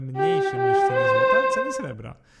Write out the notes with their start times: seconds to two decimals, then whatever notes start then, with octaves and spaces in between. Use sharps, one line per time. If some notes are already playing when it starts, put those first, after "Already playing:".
0.16 G4
0.57 G4
0.93 C5